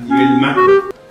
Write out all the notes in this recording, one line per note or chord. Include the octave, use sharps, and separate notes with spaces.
C#4
F#4
G4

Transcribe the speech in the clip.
nivel macro